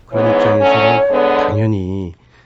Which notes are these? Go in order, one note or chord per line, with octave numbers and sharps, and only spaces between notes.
G#2 E3 B3 C#5
E2 D3 F#3 A3 C#4
D3 G#3 B3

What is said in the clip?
그런 입장에서는 당연히